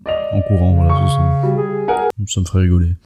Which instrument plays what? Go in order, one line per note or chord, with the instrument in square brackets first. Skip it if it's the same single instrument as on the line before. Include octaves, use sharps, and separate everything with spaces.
[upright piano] D5 D#5 F7
[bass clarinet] C#3
[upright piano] C#6
G3
[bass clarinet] G#4
[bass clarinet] G#4 [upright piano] A#4 F#5 G#5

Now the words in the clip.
en courant. Voilà, ça, me ferait rigoler.